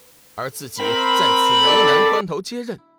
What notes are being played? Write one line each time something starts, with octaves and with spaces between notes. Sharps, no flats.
C4 A#4 B5
A4 D5